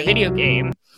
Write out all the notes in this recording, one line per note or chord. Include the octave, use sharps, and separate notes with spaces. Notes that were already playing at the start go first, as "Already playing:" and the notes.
C2
F#3
C3